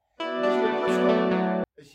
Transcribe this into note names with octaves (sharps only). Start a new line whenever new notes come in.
B3 E4 F#4 B4 D5
D4
A3
F#3
A3
F#3